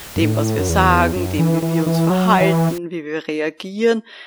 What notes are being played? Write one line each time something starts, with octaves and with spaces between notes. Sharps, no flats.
F#2
A2
F#2
E2
F#2
E3
E3
E3
F#3
E3